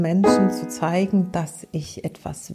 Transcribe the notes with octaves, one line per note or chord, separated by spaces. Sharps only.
B3 D#4 G#4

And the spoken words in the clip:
Menschen zu zeigen, dass ich etwas